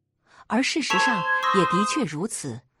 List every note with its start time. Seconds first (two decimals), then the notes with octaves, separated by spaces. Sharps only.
0.90 C5 A5 C#6 E6 G#6 B6 E7 F7
1.43 C#6 D#6 E6 A#6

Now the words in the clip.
而事实上也的确如此。